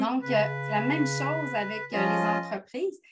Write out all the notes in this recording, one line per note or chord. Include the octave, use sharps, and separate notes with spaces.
C#3 B4
F3 C#4 F4 D#5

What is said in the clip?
Donc, euh, c'est la même chose avec euh, les entreprises.